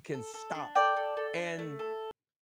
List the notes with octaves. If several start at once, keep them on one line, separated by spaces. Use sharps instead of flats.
A4
A4
D4
A4 D5 G5
A4
A4
D4
A3
A4